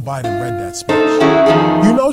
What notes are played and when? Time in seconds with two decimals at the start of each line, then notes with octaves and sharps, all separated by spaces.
0.24 F4
0.89 A#2 D#4 A4 C5
1.20 D#3 F#3 C#4 E4 F#4 G#4
1.46 E2 D#3 F3 D#4 G#4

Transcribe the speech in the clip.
Biden read that speech. You know,